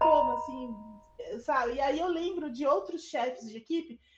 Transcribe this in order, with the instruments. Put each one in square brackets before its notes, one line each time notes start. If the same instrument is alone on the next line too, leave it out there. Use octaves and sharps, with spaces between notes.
[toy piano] D#5 A#5 B5